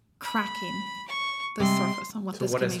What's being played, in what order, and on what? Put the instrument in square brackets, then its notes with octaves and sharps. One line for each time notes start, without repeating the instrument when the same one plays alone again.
[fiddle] B5
C#6
[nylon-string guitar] C3 G3 G#3 [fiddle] C6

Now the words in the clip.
cracking the surface on what so this what has mean.